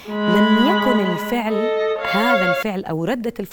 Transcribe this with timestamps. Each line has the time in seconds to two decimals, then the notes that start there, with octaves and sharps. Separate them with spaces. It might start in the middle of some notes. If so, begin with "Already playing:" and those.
0.10 G#3 B5
1.49 A4 D#5
1.99 C#5 F5